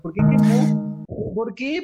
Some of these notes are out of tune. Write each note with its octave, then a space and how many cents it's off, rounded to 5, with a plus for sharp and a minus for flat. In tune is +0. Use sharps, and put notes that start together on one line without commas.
D#3 -20 G#3 +25